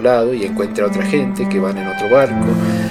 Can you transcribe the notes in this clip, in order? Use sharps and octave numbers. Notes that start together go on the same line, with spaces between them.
A3
G3
G3
G5
F2 A2